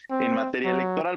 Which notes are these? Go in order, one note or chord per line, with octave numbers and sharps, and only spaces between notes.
C4
F#3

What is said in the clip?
en materia electoral.